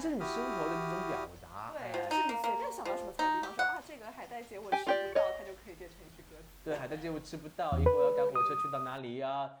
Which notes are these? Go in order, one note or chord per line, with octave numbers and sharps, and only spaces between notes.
E4 F#4 G4 D#6 F6
F3
D#4
A#3
A#3
F3
D#4
G4
F#5
G4 G#5
F4 G4 D5
C#5 D#5
E2
B4
D#6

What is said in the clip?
是你生活的那种表达，对，哎就是你随便想到什么词儿，比方说啊，这个海带结我吃不到，它就可以变成一句歌词。对，海带结我吃不到，一会儿要赶火车去到哪里呀？